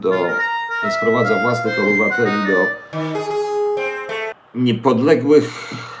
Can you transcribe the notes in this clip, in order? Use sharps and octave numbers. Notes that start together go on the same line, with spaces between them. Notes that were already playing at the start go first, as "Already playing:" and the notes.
F4
A#4
A#5
A#4
E5
F5
F5
C5
C6
F#5
D#4
D5
D#3
G#4
G#4
C4
A3